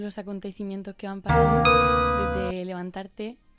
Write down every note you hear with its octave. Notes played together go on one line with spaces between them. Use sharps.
D2 C3 D#3 A#3
B4 D#6